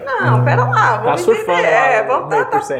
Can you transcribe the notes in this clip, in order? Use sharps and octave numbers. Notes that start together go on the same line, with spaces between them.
B2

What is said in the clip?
Não, pera lá, vamos surfando entender. É, vamos tá, tá, 10%.